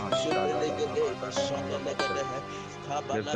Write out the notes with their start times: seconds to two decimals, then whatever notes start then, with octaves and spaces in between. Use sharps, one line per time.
0.12 E5
0.31 F#4
1.36 C#4
1.99 G4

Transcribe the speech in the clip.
zubelegede shandelegedehe Lift